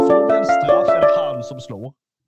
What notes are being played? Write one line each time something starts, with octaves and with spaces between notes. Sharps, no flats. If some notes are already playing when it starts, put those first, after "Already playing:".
Already playing: C#4 F4 A4
D5
E5
F5
F4 C#5 D5
E5
D5